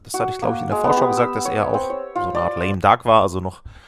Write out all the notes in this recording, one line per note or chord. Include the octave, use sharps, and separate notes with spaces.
F#4
A#3
G#3
B3
G4
E6
C#5
C4
C#5
F4
D5